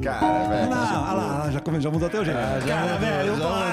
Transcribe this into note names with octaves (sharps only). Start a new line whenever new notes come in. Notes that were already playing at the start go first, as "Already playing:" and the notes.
D#4 F#5 A#5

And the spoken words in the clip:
Cara, velho. Não, não, olha lá, já, já mudou até o jeito. Ah, cara, velho,